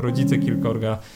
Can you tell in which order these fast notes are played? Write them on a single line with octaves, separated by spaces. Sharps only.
C4 D#3 G3 C#4